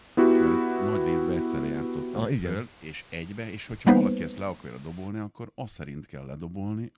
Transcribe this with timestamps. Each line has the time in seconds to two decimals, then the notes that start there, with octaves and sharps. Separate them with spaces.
0.17 B3 E4 F#4 G4
3.87 G3 A#3 B3 D#4 B4 C5